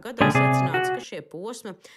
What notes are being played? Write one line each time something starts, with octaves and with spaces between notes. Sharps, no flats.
C#2 A#2 D3 G3 D4 G#4
C3 G#4 D5
F#4